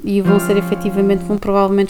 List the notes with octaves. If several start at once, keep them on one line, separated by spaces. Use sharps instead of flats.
F3 C4 C#4 F5